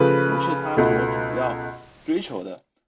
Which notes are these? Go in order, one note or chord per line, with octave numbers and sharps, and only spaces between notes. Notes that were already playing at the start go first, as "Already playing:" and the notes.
Already playing: C#3 F3 A3 B4
C#2 B2 A3